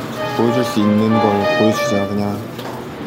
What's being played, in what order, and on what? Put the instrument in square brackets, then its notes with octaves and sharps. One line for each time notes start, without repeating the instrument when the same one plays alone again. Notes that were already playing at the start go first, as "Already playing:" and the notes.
[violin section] D4 G#4 D#5
D5
C5
A#3 D4 G#4 D5
D#5
D5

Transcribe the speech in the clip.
보여줄 수 있는 걸 보여주자 그냥